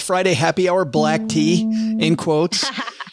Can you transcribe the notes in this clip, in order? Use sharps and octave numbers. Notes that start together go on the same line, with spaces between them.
A3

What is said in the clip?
Friday happy hour black tea in quotes.